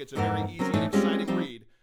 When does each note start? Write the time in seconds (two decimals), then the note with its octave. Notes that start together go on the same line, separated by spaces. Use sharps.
0.15 F2 G#2 E3 A#3 A#4 F#5
0.59 F#3 C4 C#4 A#4
0.74 A2 E3 A3 D4 D#4
0.93 G3 G#3 C4 C#4 F4 G4
1.27 F3 G3 C4 D#4